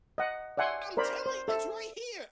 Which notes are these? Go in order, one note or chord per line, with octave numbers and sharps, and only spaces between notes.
D#5 F#5
D5 E5 F#5 G#5 C6
A#4 C5 D5 B5
C5
A4 E5